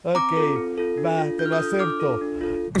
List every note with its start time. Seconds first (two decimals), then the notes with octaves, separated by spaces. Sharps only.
0.15 C4 A#5 D6
0.37 F4 A4
0.56 C4
0.78 F4 A4
0.98 D4
1.18 F4 A4
1.38 D4 G6
1.46 F6
1.52 D#6 G6
1.60 F4 A4
1.79 D4 D6 F6
2.00 F4 A4
2.21 D4
2.41 F4 A4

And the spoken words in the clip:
Ok, va, te lo acepto.